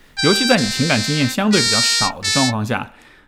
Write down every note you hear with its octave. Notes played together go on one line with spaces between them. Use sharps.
G5
C4
A#4
A4